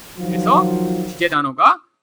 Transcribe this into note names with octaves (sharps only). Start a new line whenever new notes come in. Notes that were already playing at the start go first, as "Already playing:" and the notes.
D#3 F3 F#3 F4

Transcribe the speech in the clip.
그래서 주제 단어가